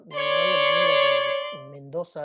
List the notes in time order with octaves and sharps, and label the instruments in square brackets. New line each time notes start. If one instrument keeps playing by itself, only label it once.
[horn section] C#5 [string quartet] D5 C6